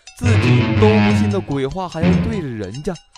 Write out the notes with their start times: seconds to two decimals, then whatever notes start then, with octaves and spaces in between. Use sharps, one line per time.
0.24 G#2
0.34 A2
0.43 B2
0.59 A2
0.76 G#2
2.03 F2